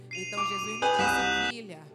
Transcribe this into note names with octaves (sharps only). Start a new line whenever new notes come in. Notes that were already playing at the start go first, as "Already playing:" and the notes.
C7 D#7 F7
D6
D#7
B4 G#5 D#6 G6 F#7
C2 F#6 B6 E7